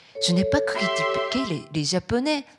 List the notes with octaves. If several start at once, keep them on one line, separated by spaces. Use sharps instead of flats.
A4 C#5
G4 E5 C6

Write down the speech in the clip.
je n'ai pas critiqué les, Japonais.